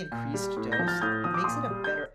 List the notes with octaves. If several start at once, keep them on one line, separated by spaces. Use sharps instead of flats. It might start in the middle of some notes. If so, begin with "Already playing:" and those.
Already playing: G6
A#2
G3
A2
G6 A#6
F3
F6 A6
A2 D#6 G6
F3 D#6
D6
A#2 C6 D#6
G3
G6